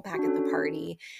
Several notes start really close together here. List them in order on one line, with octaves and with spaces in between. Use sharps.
F#4 D4 A4 C#4